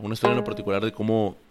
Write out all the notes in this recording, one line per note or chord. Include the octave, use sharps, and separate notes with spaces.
G#3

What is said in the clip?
Una historia en lo particular de cómo,